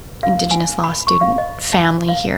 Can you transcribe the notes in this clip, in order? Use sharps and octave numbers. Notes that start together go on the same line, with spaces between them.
F5
G#5
B5
C#6
F5
D#5
A5
F5